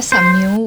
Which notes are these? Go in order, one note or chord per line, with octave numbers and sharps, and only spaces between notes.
C5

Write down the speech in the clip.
Samyu,